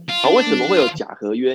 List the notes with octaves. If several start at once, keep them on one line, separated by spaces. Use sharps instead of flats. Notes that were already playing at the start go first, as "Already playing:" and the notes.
F4
D4
F4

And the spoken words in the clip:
啊，为什么会有假合约？